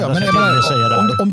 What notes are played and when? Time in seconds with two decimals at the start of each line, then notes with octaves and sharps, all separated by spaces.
0.17 G6
0.28 D6
0.38 F6
0.49 E6
0.60 E6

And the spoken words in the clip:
ja, ja, men, jag menar, säga om, om